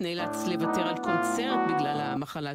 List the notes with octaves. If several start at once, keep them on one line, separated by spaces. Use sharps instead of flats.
A2 D4
F#3 B3 D4 D#4
A2 F4
F#3 B3 D4 F#4
A2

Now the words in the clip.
נאלצת לוותר על קונצרט בגלל המחלה